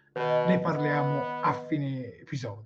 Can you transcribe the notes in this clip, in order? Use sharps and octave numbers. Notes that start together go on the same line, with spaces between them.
B2 D#3 B4 D#5
B3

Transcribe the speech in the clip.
ne parliamo a fine episodio.